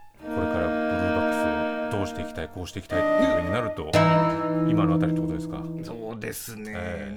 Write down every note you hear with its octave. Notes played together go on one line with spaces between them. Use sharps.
A#3 D#4
D4 D#5
E3 D#4 E4